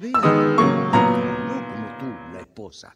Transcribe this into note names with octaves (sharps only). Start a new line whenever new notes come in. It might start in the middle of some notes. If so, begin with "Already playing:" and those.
E6
D#3 G#3 B3 D#6
C#3 F#3 A#3 C#6
A#2 F#3 B3 A#5